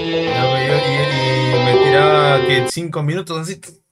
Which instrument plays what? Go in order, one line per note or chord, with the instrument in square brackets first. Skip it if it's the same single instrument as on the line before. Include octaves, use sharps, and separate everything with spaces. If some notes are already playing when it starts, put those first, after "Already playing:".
Already playing: [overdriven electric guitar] E3 [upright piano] A4
[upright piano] B4
[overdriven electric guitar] C4
[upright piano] C5
[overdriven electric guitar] C4 [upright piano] B4
[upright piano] C5
[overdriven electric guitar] D#4
[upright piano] C5
[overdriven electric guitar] C4 [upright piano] B4
[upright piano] G4
A4
F#4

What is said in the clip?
ya me, yo- y, y me tiraba que cinco minutos así,